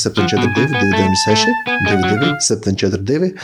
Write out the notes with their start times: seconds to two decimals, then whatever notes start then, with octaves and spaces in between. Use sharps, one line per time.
0.19 F3 F#5
0.38 B2
0.44 G#5
0.57 C#3
0.68 G#5
0.74 B3
0.93 A3 A5
1.30 A3
1.67 B3 G#5
1.86 G#3
1.91 F#5
2.04 F#3
2.16 F5
2.23 D3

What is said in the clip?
742 296 22 742